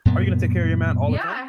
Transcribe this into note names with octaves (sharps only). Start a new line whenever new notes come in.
F#2 A#2 B3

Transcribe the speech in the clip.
Are you gonna take care of your man all the yeah, I time?